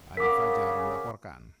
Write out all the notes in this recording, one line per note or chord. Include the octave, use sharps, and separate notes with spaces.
C#3 A#4 F#5 D6 B6